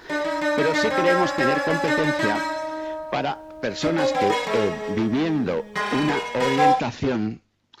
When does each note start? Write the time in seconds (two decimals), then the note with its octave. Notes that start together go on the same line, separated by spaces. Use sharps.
0.09 D4
0.24 D#4
0.41 D4
0.58 D#4
0.74 D4
0.90 C4
1.06 C4
1.23 C#4
1.38 C4
1.55 C#4
1.70 C#4
1.88 D4
2.04 D4
2.19 D#4
2.35 D#4
3.82 D4
3.98 C4
4.15 B3
4.30 A#3
4.47 G#3
5.76 G3
6.09 A#3
6.40 A#3
6.57 B3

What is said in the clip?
Pero sí queremos tener competencia para personas que, eh, viviendo una orientación,